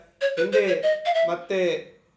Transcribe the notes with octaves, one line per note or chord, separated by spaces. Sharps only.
C#5
B4
C5
C#5
D#5
F5
E5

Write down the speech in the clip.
ಹಿಂದೆ ಮತ್ತೆ